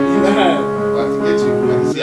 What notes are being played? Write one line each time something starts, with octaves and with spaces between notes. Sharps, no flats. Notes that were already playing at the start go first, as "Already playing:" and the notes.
Already playing: C#3 C#4
G#3
C#4
C#3
G#3
C#3
G#3
B2
B2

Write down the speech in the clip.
to get not. you. I'm about to get you. No, I, see,